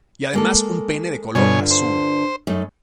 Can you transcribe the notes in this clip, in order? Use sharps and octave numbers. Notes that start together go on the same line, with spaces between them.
G#3 A#3 A4
G2 B2 D3 F4 C#5 G#5
C5
F#2 A3 D#4